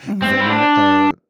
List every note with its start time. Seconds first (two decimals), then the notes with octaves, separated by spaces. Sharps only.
0.22 C4
0.41 E4
0.48 D4